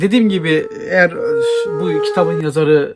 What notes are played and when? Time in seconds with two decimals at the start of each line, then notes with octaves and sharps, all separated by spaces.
0.14 A4
1.14 A#4
1.65 G#4
1.84 A4
1.89 G#4
2.15 G#4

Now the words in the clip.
dediğim gibi eğer e, bu kitabın yazarı